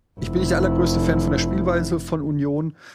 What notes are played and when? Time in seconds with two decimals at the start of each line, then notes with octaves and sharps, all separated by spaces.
0.19 F1 E4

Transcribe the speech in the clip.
Ich bin nicht der allergrößte Fan von der Spielweise von Union,